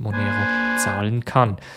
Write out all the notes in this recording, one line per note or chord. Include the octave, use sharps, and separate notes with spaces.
A#3 D4 B4 C5 G#5